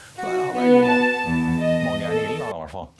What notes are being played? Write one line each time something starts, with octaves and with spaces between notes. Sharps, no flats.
F#4
B3
A5
E2
D#5
A4